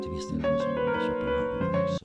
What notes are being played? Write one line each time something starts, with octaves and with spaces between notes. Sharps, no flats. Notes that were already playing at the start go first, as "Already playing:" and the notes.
Already playing: G#3 C#4 F#4 C5
G2 D#3 G3 A#3 C#4
C#5
C5
B4
A#4
F#3 A#3 D#4 B4
B4
F#2 D3 F3 G#3 C#4 C5
C#5